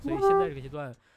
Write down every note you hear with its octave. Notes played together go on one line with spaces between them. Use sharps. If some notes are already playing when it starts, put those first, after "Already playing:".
C#4
E4
G#4
G4